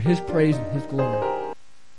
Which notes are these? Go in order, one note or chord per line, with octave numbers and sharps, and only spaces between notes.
G4 A#4
D4 F4
D#4
D#4
G#4 C5
C5
G4 A#4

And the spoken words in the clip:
His praise and His glory.